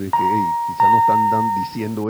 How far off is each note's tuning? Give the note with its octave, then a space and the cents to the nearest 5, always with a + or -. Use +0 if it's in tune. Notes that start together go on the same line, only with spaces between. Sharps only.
A#5 +10
A#5 -20